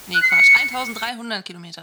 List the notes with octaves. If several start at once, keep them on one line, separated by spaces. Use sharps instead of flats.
F#6
C7
C#7